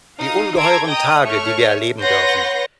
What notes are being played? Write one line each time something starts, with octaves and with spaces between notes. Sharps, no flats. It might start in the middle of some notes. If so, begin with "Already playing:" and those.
D#4 F5 D#6
A4 A#5 C6 E6 G#6 D7
D#5 G5 A#5 D#6
A3 C#5 E5 C#6 F6
B4 C#5 F#5 C6 G6 A#6